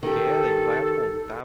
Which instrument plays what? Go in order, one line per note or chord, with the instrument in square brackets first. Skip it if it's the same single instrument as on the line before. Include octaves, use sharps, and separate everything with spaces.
[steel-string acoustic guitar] D#3 G4 [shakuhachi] A4